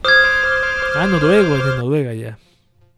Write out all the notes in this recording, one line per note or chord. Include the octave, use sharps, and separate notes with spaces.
C5 D6 D#6 F6 G#6